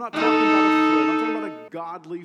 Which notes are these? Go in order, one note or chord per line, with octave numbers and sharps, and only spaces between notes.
D#4 A4